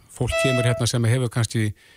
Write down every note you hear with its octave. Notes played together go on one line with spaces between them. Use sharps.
E5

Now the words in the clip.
Fólk kemur hérna sem hefur kannski